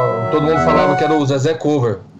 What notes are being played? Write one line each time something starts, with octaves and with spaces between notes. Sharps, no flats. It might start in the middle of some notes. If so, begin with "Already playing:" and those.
Already playing: E5
F#3
D#3
E2
E2 F#5
F#3 E5
F#5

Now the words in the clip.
Todo mundo falava que era o Zezé Cover.